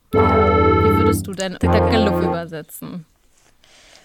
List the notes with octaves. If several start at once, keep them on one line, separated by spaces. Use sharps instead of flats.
E2 G2 A4
F2 D#3 F3